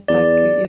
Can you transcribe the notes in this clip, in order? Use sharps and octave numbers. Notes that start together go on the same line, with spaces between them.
E2 D5